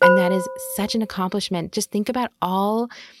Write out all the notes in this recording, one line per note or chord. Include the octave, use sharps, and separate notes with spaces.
C5 B5